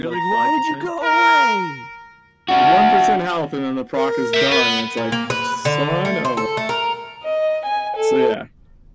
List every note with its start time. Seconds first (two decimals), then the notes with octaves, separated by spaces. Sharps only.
0.12 A#5
1.03 A#4
2.48 D4 F#4
3.96 A#4
4.34 G4 E5
4.52 B3 B4
4.97 A#2
5.12 A#3
5.30 B4
5.65 D3
6.05 A3
6.25 C5
6.37 A4
6.57 A3
6.69 A#4
7.24 D#5
7.65 G#5
7.97 A4